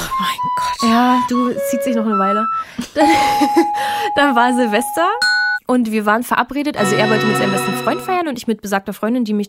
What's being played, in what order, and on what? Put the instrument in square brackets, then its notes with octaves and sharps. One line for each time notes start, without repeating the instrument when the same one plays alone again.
[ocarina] C6
B5
C#6
B5
C#6
C#5
E6
[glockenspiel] G#5
F#6
[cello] C#3 F#4 [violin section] B3 E6